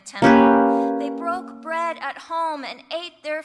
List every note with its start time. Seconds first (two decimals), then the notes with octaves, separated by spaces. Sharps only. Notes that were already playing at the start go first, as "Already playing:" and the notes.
0.22 A#3 C#4 G4 B4